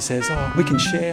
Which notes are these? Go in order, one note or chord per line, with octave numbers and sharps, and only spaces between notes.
A#4
G#1 D2 G2 B3
C#3 D4
A#2 C#3 F3 E5
F#3 G5